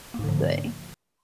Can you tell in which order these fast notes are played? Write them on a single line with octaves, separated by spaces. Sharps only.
A#3 G#2 D3 F3